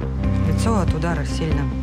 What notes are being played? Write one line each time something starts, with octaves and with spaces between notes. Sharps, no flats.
G2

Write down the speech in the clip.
Лицо от удара сильно.